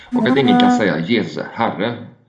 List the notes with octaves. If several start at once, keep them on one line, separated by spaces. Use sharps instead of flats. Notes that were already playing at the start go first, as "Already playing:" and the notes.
B3
A3
C4
C#4
B3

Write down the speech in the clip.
och att ingen kan säga Jesus är Herre